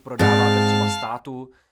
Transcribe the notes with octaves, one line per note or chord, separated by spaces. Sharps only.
G#2 C4 G#4 D5 F5 A5 A6